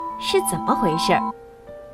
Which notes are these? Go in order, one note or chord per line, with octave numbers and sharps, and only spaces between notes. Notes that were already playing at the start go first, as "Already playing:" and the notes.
Already playing: E4 B5
A3
A3 G5
E4
E4 B5
A3
C6
A3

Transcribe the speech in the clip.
是怎么回事儿。